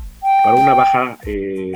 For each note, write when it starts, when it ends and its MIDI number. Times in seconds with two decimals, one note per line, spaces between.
0.23 0.95 79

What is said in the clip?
para una baja,